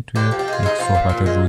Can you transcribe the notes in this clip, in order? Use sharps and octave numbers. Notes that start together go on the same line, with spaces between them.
D3 G4
F3
G4
G#3 F4
G#3 D#4
F3 F4
A#2
A#2
G#3